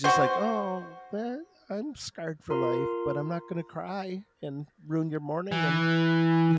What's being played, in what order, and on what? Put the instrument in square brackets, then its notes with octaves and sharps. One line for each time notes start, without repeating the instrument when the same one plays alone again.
[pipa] F#4 C5
[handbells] F4 A#4 A#5 C6
[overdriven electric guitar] E3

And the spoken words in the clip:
just like, oh, eh, I'm scarred for life, but I'm not going to cry and ruin your morning and, you